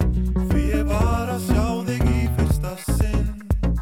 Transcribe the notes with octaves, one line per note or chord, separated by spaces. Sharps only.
F#3
F#3
D4
D4
F#2
F#2
F#3
B3
F#3
B2
B2
B2
D3